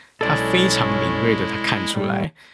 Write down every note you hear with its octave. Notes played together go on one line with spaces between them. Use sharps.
B1 G#3 C#4 E4 A4 D5
A2 G3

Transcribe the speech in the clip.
他非常敏锐的，他看出来